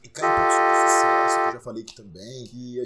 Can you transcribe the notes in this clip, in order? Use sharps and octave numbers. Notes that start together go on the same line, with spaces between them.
F4 G4 A4 D#5